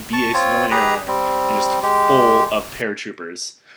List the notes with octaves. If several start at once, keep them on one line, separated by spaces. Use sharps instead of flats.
A5 C#6
C4 F4 C#5
G4 G#4 B4 A#5
G3 C4
G#3 G4